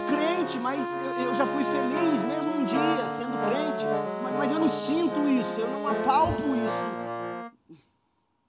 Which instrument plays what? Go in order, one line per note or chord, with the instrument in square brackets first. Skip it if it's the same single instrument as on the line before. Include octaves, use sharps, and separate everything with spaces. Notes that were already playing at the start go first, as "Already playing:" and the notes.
Already playing: [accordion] G#3 F4
F3
C#3 F#4
C#3
F4
C#3
C#3
G#3
C#3
F#3 E4
D3
F#3
D3 A#3
D3
D3
G#3
F#3 A3
D3
G#3
F#3
D3
D3
D3
F3
F3
G#3
F3 A3
A#2
A3
A#2
F3 A#3
A#2
A#3
F3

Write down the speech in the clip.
crente, mas eu, eu já fui feliz, mesmo um dia sendo crente, mas, mas eu não sinto isso, eu não apalpo isso. O